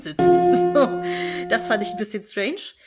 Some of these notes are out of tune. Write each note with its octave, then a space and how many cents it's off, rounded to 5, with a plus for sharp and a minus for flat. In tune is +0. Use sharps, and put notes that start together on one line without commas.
F3 +0 F4 +30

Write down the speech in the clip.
sitzt. Das fand ich ein bisschen strange,